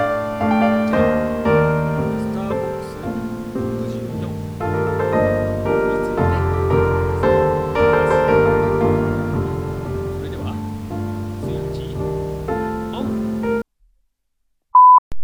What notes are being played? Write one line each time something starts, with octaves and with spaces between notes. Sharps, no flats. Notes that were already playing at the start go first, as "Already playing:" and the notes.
Already playing: A2 A3 D4 D5 F5
A2 A3 D4 F5
G5
D5 F5
D#2 D#3 A#3 D4 C5 D#5
D#2 D#3 A#3 D4 A#4 D5
A2 G3 C4
A2 G3 C4 A4 C5
A#1 A#2 A3 C4 F4
A#1 A#2 A3 C4 G4
G2 D#3 A3
G2 D#3 A3 F4 A4
G4 A#4
F4 A4
A4 C5
G1 G2 F3 A#3 D4 C5 D#5
G1 G2 F3 A#3 D4 G4 A#4
F1 F2 D3 F4 A4
G4
G4
F1 F2 D3 G4 A#4
D#2 D3 G3 A4 C5
D#2 D3 G3 A#4 D5
A4 C5
A4 C5
G1 G2 D#3 A#3 G4 A#4
F4 A4
G4
G1 G2 D#3 A#3 F4
F1 F2 D3 G3
F1 F2 D3 G3 G4
G2 D3 A3
G2 D3 A3 F4
C2 C3 D#3 G3 D4
C2 C3 D#3 G3 D4 G4
A2 G3 C4 F4 A4
A2 G3 C4
A#4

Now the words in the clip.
えーこちら「スターフォックス64」について語らせていただきます。それではスイッチオン。